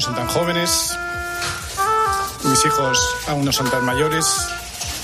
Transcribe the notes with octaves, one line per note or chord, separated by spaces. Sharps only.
D4
E4
F4
G4
A4
G4
A4
B4
A4
B4
A4
G4
F4
F4